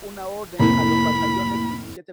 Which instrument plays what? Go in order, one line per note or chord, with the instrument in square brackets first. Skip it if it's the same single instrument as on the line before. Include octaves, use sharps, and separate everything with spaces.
[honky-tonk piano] F1 A2 [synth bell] A#3 [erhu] B5